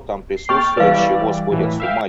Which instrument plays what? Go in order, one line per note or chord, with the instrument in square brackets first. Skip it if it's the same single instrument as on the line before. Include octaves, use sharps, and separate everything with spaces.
[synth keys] C7
[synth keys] G5 F6 A6 [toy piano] C#6
[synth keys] E3 G3 D5 [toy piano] B4 F5
[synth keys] A2 E3
E5 F5 G5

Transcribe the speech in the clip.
там присутствует, чего сходят с ума